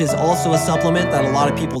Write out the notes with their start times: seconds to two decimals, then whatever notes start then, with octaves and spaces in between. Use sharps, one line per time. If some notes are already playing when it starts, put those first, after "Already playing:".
Already playing: E2 D5
0.08 C#3 G3 E5
0.31 F#5
0.53 E2 E5
0.75 D5
0.97 B2 A3 D5
1.19 C#5
1.40 E2 B4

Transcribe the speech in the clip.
is also a supplement that a lot of people